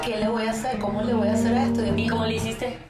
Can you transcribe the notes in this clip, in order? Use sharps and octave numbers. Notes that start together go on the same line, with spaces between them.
A3
G2 G#3 A#3
F#2 E3 A3